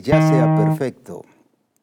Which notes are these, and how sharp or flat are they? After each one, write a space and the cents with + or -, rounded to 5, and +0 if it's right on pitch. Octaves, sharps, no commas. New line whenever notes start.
D#3 +20